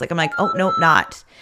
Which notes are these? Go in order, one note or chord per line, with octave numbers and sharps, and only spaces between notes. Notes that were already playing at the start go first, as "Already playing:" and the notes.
G#5
F6
E6
C#5
E6